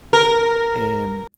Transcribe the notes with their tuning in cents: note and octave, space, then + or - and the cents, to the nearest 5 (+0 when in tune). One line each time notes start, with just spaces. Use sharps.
A#4 -10